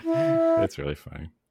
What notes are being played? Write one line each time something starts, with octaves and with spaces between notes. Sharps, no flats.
E4